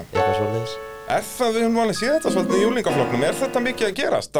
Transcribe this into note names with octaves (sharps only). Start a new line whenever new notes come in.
A4 C#5 F#5
D#6 G#6
G#3 B3 C4 E4 C5 C#5
B3 F4 A#4 C6 C#6 G#6
D#3 F3 A#3 B3 C#4 D4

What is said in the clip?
eitthvað svoleiðis. Er það, við höfum alveg séð þetta svolítið í júlingafloknum, er þetta mikið að gerast